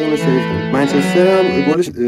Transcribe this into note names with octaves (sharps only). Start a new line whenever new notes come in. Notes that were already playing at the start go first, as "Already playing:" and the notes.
Already playing: A3
E3
C#4
F#3 B3
F#3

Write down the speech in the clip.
دونه سیو کنه. منچستر هم گلش